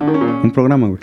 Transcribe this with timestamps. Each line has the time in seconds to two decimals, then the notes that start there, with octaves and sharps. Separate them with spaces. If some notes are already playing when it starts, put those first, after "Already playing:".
0.01 D3
0.07 D#3
0.14 C#4
0.21 A#2
0.28 C#4